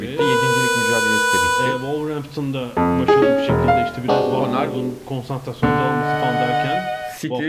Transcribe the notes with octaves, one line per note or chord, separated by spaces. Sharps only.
A#4 B4
F2
G#4
C#4
E1
F5
G#3 B3 C4 D4 F#4 G4
D3
D#5 F#5